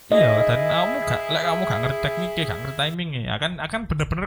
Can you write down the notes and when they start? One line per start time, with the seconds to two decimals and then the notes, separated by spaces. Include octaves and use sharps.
0.12 E4 G#4 D#5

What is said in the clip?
Iya, dan kamu gak, lek kamu gak ngerti tekniknya, gak ngerti timingnya, akan akan bener-bener